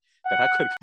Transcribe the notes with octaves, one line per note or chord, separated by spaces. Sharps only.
F#5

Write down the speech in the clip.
แต่ถ้าคุณ